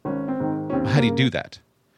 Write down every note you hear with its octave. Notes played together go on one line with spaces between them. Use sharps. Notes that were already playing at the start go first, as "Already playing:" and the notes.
G#1 C#4
C4
G#2 D#3
C#4
D#2 C4
A#3
C#3